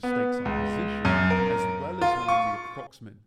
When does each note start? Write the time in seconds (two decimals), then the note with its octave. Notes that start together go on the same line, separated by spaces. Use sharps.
0.03 B3
0.45 C#2
1.05 F#2
1.30 A#4
2.01 F4
2.29 C#6